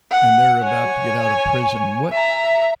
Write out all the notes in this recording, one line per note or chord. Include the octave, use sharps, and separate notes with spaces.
F#5
C#5 G#5
E5 A#5